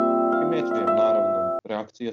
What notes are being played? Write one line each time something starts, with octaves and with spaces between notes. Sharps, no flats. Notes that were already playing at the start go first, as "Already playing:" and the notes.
Already playing: A#2 G3 C4 E5
F5
E5
F5
E5